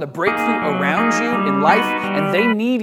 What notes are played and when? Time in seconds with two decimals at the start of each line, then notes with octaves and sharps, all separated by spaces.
0.27 A#3 D#4 G#4
0.62 F#3
0.97 A#3 D#4 G#4
1.33 G3
1.68 B3 D#4 F#4 B4
2.03 G3
2.38 B4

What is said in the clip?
the breakthrough around you in life, and they need